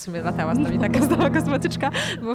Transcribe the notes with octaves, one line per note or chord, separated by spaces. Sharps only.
E2 A#2 E3 F3 G#3 A#3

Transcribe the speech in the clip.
sumie latała z nami taka stała kosmetyczka, bo